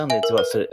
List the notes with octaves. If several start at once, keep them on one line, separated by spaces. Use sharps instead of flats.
E5 G#5
A#4
B4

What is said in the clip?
anledningen till varför